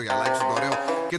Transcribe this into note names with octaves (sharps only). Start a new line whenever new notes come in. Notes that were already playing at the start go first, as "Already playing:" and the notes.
C3
C3
C3
C#3
C#3
E3